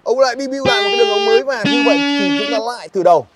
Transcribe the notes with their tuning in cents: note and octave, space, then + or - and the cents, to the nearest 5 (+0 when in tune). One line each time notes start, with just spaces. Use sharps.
G4 +35
C#4 +45